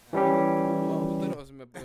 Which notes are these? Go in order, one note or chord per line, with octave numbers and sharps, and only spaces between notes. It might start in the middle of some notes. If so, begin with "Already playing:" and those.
E3 G3 C#4 G4